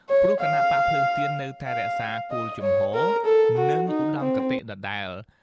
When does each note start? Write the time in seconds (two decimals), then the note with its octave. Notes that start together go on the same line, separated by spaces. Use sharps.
0.09 C#5
0.41 F5
1.67 F5
2.30 D#5
2.62 C#5
2.94 A#4
3.26 A4
3.57 F#4
3.89 D#4
4.21 C4